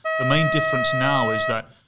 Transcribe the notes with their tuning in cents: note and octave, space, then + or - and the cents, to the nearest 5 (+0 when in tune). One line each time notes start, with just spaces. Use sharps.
D#5 +45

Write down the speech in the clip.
the main difference now is that